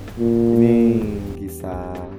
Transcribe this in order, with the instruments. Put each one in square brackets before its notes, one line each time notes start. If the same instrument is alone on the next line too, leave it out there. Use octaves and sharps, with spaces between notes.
[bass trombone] A#2